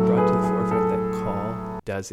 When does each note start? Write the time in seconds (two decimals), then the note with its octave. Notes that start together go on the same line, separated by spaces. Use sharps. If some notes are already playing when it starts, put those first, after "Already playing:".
Already playing: A2 F#3 A4
0.17 G#4 B4
0.44 G#4
0.71 A4